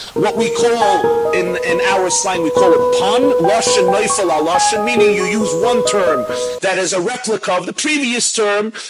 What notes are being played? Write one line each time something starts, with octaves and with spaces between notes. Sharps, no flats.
A#4
A#4
A#4
G#5
A#4
D#5
B4
B4
A#5
A#5
B4
B4
B4
B4
B4
G5
B4
G5
C#6
G#5
G#5
D#5
G#4
C#6
B4
B4
D#5
D#5
B4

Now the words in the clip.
what we call in, in our slang, we call it pun, lashon neifel lashon, meaning you use one term that is a replica of the previous term